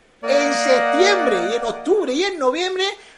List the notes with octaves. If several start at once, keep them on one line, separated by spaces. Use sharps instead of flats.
A#3 D5 D#5 F5 F#5